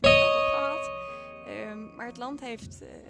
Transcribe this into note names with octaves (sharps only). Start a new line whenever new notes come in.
C#5 D#5